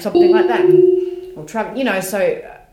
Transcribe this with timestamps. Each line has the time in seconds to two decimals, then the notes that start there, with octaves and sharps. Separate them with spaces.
0.15 F4 F#4